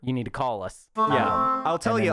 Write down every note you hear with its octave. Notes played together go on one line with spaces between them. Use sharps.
A3
A3
C4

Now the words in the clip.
You need to call us. Yeah, Um, I'll tell you.